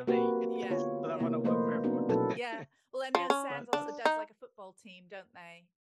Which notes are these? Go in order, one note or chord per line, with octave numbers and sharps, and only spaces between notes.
A#3 C4 F#4 G4 B4
D3 B3 F4 C#5
C3 A#3 B3 E4 A#4
F3 A3 A#3 B4 C5 D#5
B3 C4 D4 D#4 F#4 A#4
B2 F#3 C#4 E4 A4 B4
F3
C#4
D4
D#4